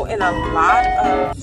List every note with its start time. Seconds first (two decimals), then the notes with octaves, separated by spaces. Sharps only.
0.20 D#4 E5 B5
0.43 F4 G#4
0.69 D#5 F#5
1.04 D4 E4 G#4 F5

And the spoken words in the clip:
in a lot of